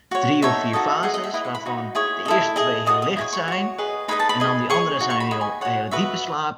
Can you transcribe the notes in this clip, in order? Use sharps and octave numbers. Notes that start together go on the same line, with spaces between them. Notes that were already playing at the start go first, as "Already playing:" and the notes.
F#4 C#5
D#4 A4 C#5 E5
D#4 F#4 A4 D#5
G#4 B4 D#5 F#5
D#5
E5
E4 B4 D#5 E5
F#5
B5
D#4 F#4
E4 G#4 C#5
E4 A4 D#5
G#4 D#5
F#4 A4 D#5 D#6
D#6
E4 G#4 C#5
C#6
F#4 C#5
G#4 B4 D#5
D#4 G#4 B4 D#5 B5
A5
B5
G#4 D#5
G#4 C#5 C#6
D#4 F#4
C#6
B5
G#4 D#5 B5
G#5
F#4 C#5 F#5
F#4 B4 D#5 E5